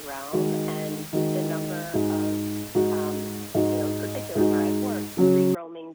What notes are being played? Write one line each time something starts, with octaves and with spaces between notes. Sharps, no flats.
D#3 G#3 F#4
D#3 G#3 F#4
G#2 G#3 D#4 F#4
G#2 G#3 D#4 F#4
G#2 G#3 D#4 F#4
G#2 G#3 D#4 F#4
C#3 F#3 C#4 F#4